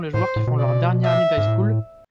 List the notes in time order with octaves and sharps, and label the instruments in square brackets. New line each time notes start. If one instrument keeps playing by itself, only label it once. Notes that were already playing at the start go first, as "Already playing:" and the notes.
[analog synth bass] A2 [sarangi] C5
[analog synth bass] A2
B2
[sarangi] D5
E5
[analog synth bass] G#2
A2